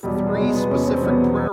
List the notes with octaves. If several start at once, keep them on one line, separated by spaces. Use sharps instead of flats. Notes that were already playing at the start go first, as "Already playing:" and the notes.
E2 B2 F#3 G3
G3
G#3
E2 B2 F#3 G#3
B3
E2 B2 F#3 C#4
C4
E2 B2 F#3 B3